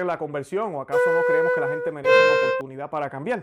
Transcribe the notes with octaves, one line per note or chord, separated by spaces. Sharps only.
B4
A#4 C5